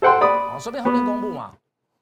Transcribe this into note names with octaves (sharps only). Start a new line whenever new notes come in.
A4 C5 F#5 G5 C6
D5 B5 D#6
B3